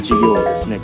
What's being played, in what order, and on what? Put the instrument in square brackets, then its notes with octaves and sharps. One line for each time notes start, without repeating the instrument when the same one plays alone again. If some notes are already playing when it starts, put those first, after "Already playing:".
Already playing: [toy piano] D#4
G#4 D6
B5
B4 D#5
F5